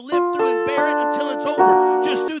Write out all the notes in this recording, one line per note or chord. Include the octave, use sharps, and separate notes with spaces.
F4
A4
D4
A#3 F#4 A#4